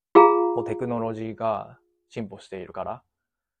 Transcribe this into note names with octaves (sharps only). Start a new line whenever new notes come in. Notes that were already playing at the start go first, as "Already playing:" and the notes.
F4 G#4 F5 A#5